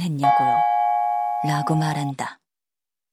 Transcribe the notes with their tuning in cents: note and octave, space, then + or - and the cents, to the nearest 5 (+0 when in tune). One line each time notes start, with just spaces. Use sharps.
F5 +35 G#5 -10 C#6 +0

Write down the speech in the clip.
했냐고요. 라고 말한다.